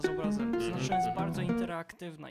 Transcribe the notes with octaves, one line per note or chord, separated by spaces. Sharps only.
F#4
G#3
A#3
F4
C#2
F#5
E2
C#2
A#3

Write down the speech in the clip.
z obrazem. To mm -hmm, znaczy jest mm -hmm. bardzo interaktywna